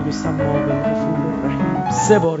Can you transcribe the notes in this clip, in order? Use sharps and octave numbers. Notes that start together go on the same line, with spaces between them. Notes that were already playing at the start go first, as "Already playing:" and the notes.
Already playing: G#1
G#2
G#1
G#1 C#5
G#2 D5
G#2 E5
A3 E5
C#3
C#3
C#2
C#3
F#3
F#3 F#5
G#5
B2
A5
B2 G#5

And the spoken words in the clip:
یسما بالغفور الرحیم. سه بار